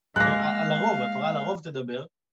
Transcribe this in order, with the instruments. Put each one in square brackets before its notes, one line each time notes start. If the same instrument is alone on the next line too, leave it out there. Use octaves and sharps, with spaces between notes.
[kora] G#3 A#3 [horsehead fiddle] F5 [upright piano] F#6 A#6